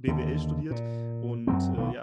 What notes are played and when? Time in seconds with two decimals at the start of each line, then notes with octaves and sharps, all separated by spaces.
0.07 D#2 D3
0.71 A#2
1.47 F#2 F#3 C4
1.77 B1 D#3 F3 B3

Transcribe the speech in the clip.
BWL studiert und äh, ja,